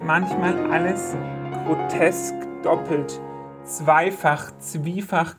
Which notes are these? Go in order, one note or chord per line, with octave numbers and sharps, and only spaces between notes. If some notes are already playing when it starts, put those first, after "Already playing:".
Already playing: C#2 C#3 A#4 A#5
G#5
F1 F2 D#3 F#4 F#5
F4 F5
D#4 D#5
F4 F5
C#2 C#3
F5
F#4 F#5
G#4 G#5
F#4 F#5
C#2 C#3 F4 F5
A#5
C#2 C#3 G#4 G#5
A#4 A#5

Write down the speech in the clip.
manchmal alles grotesk doppelt, zweifach, zwiefach